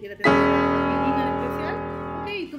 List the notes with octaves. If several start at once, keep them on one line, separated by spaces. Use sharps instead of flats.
E1 C#4 G#4 B6